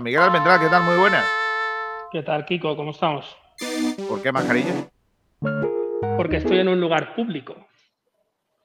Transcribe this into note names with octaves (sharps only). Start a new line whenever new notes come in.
A4 F5 C6 E6
B3 D#4 D6 A6 C7
G3
C#3 E3 F#3 B3 D4
D3 A3 C#5 F6
F4 G#4 A#4
G#2 G#3 A#4 F#5
D#2 D#4
B3 E4 G#4 A4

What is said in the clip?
Miguel Almendral, ¿qué tal? Muy buenas. ¿Qué tal, Kiko? ¿Cómo estamos? ¿Por qué mascarilla? Porque estoy en un lugar público.